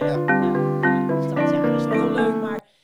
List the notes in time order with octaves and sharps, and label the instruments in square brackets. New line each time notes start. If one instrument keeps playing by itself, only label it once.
[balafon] D3 [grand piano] D4
[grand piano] F4
[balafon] G3 C4 [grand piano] G4
[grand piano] F4
[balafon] D3 [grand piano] G4
[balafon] G3 C4 [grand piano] F4
[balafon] D3 [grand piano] E4
[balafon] F3 C4 E4 [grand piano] D4
[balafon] D3 [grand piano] A#3
[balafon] F3 C4 E4 [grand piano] A3
[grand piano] A3 [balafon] A#3